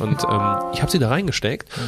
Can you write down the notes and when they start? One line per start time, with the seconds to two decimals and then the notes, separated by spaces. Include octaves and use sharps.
0.06 D4
0.17 F3
0.28 C#4
0.39 C4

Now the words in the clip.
und ähm, ich habe sie da reingesteckt.